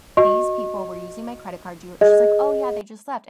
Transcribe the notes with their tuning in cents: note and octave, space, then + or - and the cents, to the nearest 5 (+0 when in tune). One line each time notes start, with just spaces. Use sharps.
F#4 +0 D#5 +0 C#6 -35
G#4 +0 D#5 +5